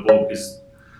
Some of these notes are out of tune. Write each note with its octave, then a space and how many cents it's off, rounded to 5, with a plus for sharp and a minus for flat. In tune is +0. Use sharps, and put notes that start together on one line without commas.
C#5 +0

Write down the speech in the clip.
ball because